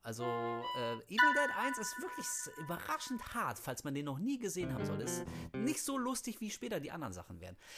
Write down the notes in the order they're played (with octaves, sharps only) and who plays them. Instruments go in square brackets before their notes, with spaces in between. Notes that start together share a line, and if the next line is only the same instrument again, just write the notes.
[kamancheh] F4
B5
[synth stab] B5 F#6 A6
[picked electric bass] C2 C3
D3 G3 G#3
B2 F3
D#1 E2
C3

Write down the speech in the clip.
Also äh, Evil Dead 1 ist wirklich überraschend hart, falls man den noch nie gesehen haben sollte. Ist nicht so lustig, wie später die anderen Sachen werden.